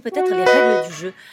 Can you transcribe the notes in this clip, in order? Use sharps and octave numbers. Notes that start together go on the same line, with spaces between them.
F#4
B4 D#5